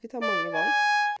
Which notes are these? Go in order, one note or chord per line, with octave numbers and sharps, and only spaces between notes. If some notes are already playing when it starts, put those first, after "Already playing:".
D5
G#5